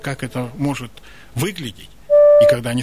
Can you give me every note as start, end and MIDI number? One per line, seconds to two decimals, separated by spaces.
2.10 2.52 74